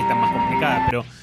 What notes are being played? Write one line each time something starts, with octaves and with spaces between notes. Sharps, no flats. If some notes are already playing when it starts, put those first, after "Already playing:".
Already playing: F2 E3 G3 A#5
A5